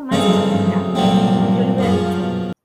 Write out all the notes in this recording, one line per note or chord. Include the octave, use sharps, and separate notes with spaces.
G2 C#3 E3 A3 C4 D#4
F#2
G2
G2
F#2
F#2
C2 G2 A#2 F#3 A3 C4
G2
F#2 C#3 F3
B2